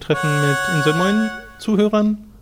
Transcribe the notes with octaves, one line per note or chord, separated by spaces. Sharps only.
C#5 F#5